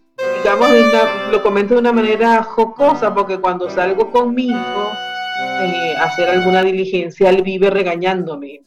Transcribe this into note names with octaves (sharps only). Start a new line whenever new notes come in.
B2 G3 B3 C5
D5
C3 G3 C4
B2 F#3 A3
D3 G3 B3
F#2 E3 G3
B2 F#3 B3 F#5
C3 G3 C4
A2 G3 C4